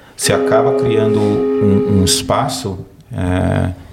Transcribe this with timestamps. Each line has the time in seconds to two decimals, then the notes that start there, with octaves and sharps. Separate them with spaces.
0.24 C4 G#4